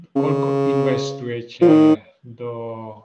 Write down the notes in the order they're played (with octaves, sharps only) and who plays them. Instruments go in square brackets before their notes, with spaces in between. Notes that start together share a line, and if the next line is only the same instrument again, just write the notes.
[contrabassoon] C#3
F3
D#3